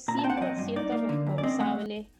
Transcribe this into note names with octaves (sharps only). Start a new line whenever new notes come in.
A#2 A#5
A5
C4 G5
F#5
D5
F#3 D#5
G2
D#4 D5
A#3
D3
F#2
D5
C4 D#5
A3 F#5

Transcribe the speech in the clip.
100% responsable